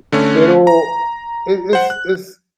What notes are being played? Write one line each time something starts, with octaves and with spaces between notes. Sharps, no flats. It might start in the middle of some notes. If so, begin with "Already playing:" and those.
D3 A3 C#4
A#5
C5 F#5
F#6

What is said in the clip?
pero es, es,